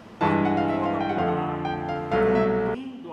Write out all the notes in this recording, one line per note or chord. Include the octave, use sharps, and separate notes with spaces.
G2 E3 G#3 A5
F#5
F5
E5
F5
G5
F#5
F2 D3 F3 A3 F5
F#5
G5
F5
C2 B2 F#3 A3 F5
E5